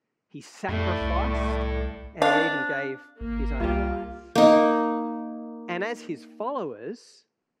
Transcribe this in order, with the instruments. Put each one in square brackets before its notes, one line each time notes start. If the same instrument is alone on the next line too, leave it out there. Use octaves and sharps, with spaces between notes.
[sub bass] F2 [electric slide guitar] A2 [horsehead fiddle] A3 D5
[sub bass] C2
[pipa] C4 D4 F5
[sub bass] G#1 [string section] A#3
[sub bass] C2 [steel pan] G3 G4 [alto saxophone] F4
[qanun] A#3 D#4